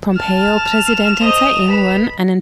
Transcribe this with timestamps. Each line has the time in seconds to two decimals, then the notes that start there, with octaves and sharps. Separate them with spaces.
0.16 A5 F6 E7 F7
1.20 C5 D#5
1.67 B4 B5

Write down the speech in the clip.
Pompeo Präsidentin Tsai Ing-wen einen